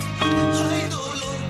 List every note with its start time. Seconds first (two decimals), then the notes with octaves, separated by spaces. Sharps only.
0.21 G2 D3 D#4 G4 D#5 C#6 G6